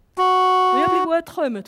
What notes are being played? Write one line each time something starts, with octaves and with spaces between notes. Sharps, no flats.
F#4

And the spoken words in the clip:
Rüebli gut kommen.